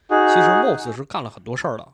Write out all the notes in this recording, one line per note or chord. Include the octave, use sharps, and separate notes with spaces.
D#4 F#4 G#4